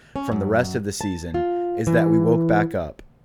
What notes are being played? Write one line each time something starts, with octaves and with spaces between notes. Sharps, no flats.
C#4
F#2
A5
F4
E3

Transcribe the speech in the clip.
from the rest of the season is that we woke back up